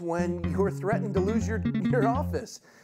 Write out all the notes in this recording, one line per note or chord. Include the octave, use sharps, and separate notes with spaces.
F2 F#3
F2 F3
F#3
C#3
C#3 F#3
F2 F#3
A3
F2
C#3 A#3
A3
A#3
C#3
C4
F2